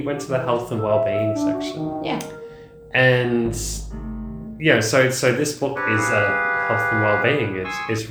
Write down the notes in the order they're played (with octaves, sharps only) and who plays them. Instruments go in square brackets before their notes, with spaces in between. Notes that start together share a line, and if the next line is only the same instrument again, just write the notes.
[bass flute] G4
E3
F#4
A4
E5
D4
F#4
D#3
A#4
[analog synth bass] G#1
[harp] C3 D#3 A3
[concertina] C4 D4 G4 B4 C#5
G4 G#4 B4 F5
G#5 C6 C#6 D#6 E6